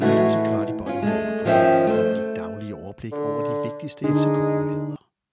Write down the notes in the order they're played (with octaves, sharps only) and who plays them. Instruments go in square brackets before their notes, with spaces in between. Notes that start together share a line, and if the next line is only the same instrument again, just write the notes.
[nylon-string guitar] A2 E3 G#3 A3 E4 F#4
C#4 F4
G#3 A3
D#3 F3 B3 C#4 E5 G5
A3 C5
[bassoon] D3
[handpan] D3 D4 D#4 [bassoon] G#3